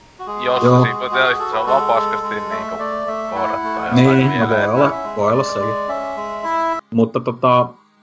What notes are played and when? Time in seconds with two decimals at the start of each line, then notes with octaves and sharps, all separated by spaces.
0.19 F#4
0.27 G#3 G#4
0.55 F#4
0.82 G#3
1.11 F#4
1.39 F#4 A4
1.52 B4
1.66 G#3 A4
1.96 G#3
2.23 G#3
2.51 A3 E5
2.79 A3 D5
3.07 A3 E5
3.35 E4 F#5
3.64 A3
3.91 E4
4.20 E4
4.49 E4
4.76 C#4 E5
4.84 F#5
4.91 E5
5.04 G#3
5.23 E5
5.32 G#3 D5
5.60 G#3
5.88 C#4 E5
6.17 G#3
6.44 E4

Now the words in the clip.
jos Joo. se, kun tietysti se on vaan paskasti niinku koodattaa jotain Niin, vielä, no voi, että... olla, voi olla sekin. Mutta tota,